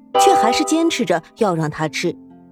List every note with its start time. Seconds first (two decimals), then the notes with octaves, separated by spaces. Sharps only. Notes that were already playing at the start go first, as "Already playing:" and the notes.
0.14 G4 B4 D#5 E5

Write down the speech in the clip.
却还是坚持着要让他吃。